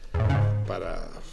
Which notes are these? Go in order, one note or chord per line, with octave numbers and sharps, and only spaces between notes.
E2
A2
F2
C#3
G#2